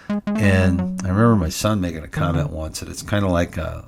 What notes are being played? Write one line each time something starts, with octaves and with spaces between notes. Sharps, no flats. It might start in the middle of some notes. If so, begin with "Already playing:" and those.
G#3
G#3
A3
G#3
G3
F#3
D#3
D3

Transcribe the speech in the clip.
And I remember my son making a comment once that it's kind of like a,